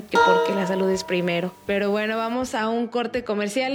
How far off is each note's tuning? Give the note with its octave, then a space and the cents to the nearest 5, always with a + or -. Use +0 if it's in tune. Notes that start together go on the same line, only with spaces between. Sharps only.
E4 -40 A#4 +0